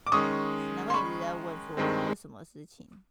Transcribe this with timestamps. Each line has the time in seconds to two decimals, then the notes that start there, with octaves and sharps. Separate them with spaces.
0.07 D6
0.12 D#3 G#3 C#4 C#6 D#6
0.90 C6
0.94 B5 C#6
1.77 G2 D#3 G#3 C4